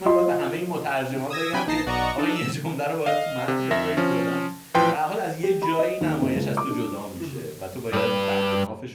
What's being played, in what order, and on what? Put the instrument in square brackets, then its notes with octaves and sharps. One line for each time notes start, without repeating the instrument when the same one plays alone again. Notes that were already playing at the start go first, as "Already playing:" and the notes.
[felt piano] F4 D#5 C6
[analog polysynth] D#6 E6 G#6 A#6
C3 F#3 D4 G5 G#5 B5
A#1 D#4 A5 A#6 C7
B1 F#4 D5 D#5 A#5 C#6
D4 D#4 A4
E6
[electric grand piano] D#5 F5
C3
F2 E5 A#6
F3 C#4
A1 E3 F3 B4 G5 C6
[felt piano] G4
B5
D#5
D#2
F#1
C#2
D6
D4
[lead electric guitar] G2 B4